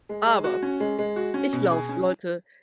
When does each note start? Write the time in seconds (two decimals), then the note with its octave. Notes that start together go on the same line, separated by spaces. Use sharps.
0.09 G#3
0.26 G#3
0.44 F#4
0.62 C#4
0.80 G#3
0.99 G#3
1.16 F#4
1.34 C#4
1.53 B2
1.71 G#4
1.89 C#4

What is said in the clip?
Aber ich laufe, Leute,